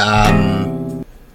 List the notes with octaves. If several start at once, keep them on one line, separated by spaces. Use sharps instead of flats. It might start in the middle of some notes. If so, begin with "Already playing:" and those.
E2 C3 D#5